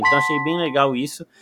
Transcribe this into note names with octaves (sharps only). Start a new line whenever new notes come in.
F#5 A5 C6 B6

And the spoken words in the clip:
Então achei bem legal isso.